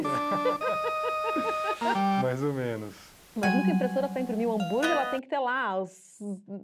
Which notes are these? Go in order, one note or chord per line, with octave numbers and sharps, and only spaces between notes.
D4
D#5
A#3
G3
F#3 G3 F#5 G#5
F5
B3 D#5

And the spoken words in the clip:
isso? Mais ou menos. Imagina que a impressora para imprimir um hambúrguer, ela tem que ter lá os